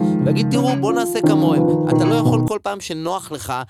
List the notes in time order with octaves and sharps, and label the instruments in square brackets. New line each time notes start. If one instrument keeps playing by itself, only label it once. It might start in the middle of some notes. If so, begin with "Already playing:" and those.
Already playing: [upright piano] D#3 F3 [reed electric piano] G#3
[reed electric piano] C#3
C#4
F4
[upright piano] D#3 [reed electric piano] C#4
[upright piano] F3
[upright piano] F3 [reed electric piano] B4
[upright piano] D#3
[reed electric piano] B2 [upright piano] D#3
[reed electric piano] B2